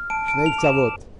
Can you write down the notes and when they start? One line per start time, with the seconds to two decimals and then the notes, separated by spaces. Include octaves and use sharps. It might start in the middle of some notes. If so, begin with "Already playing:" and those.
Already playing: F6
0.10 A5 D7
0.28 D7
0.34 A5
0.46 F7
0.58 D6
0.64 E7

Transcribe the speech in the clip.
שני קצוות.